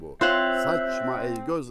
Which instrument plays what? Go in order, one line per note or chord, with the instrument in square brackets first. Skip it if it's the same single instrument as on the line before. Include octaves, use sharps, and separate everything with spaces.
[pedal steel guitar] C4 [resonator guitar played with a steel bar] F4 C5 C#5 [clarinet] E5 [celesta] F#6 F#7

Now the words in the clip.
bu. Saçma ey göz